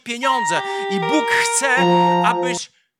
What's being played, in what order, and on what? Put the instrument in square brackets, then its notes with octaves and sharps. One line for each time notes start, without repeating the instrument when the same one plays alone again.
[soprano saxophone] A#5
G4
A#4
[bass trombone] F3 [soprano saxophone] A#5